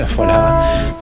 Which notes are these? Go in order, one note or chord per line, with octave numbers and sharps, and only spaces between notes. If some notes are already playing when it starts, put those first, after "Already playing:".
E4